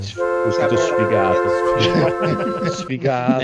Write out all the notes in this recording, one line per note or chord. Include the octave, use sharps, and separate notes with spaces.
F4 A4 C5 F6
D6
E6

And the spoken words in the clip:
sf- con Sapere sfigato. Sfigato. Sfigato.